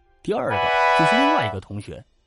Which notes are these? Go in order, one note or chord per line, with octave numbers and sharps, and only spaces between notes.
B4 D5 E5 F#5 G#5 B5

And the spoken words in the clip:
第二个就是另外一个同学，